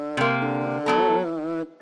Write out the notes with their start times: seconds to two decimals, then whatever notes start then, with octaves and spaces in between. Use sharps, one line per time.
0.17 C3 A#3
0.86 F#3 B3 A4 A#5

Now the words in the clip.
خواہ